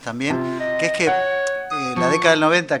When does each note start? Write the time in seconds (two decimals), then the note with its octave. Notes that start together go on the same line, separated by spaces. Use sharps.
0.30 C3 F4
0.60 D#5
1.07 C#5 F#5
1.71 D#6
1.97 F3 C#6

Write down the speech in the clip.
también, que es que eh, la década del 90